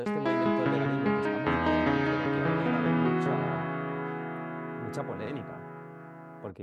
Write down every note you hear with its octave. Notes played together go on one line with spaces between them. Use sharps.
G#3
E4
G#3
C#3
C#3
G#3
D#4
E2
D#4
C#3
D#4
C#3
E3
B3
E3
F#4
C#3